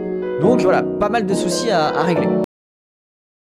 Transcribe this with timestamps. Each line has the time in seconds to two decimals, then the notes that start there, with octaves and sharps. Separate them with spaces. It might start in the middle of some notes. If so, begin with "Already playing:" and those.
Already playing: F#3 A#3 D#4 G#4
0.22 B4
0.43 F#2 D#3 F#3 B3 D#4 A#4
1.29 F3 G#3 B3 D#4 G#4 A#4
1.41 C#5
1.52 C5
1.72 A#4
1.83 B4
1.95 A#4
2.05 A4
2.16 D#3 F#3 A3 D5